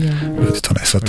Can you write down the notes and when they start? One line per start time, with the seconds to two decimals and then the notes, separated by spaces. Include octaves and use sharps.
0.21 D#3
0.36 G#3 D#4 A#4